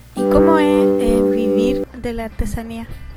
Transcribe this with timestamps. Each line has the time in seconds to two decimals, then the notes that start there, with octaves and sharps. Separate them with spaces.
0.17 G3 D4 G4 B4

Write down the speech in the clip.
¿Y cómo es, vivir de la artesanía?